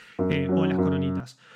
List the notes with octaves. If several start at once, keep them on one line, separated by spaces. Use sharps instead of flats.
F#2
F#3 C#4
F#2